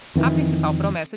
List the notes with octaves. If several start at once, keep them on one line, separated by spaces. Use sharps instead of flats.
F2 D#3 E3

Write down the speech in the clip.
A principal promessa